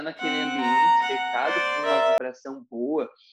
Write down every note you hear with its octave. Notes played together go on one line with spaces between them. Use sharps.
C4 F#5
A#5
F#5
C5 D5
A#4 E5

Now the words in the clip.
naquele ambiente cercado por uma vibração boa.